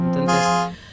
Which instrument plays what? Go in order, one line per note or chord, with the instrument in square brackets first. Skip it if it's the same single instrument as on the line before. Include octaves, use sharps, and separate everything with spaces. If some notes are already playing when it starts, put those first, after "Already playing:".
Already playing: [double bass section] F3 C4
[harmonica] F4 G#4